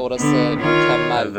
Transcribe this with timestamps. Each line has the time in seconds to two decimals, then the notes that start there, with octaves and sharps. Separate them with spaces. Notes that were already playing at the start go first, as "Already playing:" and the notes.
0.16 D3 B3
0.60 D#3 F4 C#5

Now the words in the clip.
orası mükemmeldi.